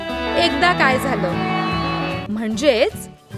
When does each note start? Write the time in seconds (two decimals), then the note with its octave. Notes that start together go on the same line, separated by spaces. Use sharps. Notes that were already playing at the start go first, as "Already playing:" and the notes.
Already playing: E4
0.09 B3
0.27 A4
0.45 B3
0.61 E3
0.80 A3
0.96 E3
1.14 E3
1.32 A3 F#4
1.48 E3
1.67 E3
1.83 C#4
2.01 C#4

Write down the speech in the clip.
एकदा काय झालं? म्हणजेच